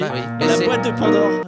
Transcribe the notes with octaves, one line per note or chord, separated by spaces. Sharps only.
A#2
F#3 B3 D#4 A#4
A#2
F#3 B3 D#4 A#4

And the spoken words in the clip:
Bah oui. Et la boîte de Pandore.